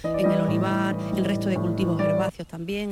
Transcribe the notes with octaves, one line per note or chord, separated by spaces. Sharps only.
E3 D#5
D5
G3 D#5
A2
A2
E3
G3
A2
A2
E3
G3 D5